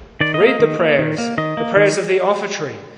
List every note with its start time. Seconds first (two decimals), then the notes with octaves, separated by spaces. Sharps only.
0.21 D#3 D5
0.34 D#5
0.40 A#3
0.47 D#5
0.59 D#3
0.79 A#3
0.99 D#3
1.18 A#3
1.38 D#3 D#5
1.57 A#3
1.77 D#3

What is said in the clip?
Read the prayers, the prayers of the offertory